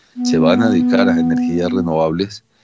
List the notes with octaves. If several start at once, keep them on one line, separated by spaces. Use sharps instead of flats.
B3
B3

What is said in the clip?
se van a dedicar a energías renovables.